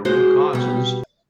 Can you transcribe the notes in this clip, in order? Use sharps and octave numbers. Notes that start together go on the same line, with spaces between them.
G#3 F#4 C5
B2 G3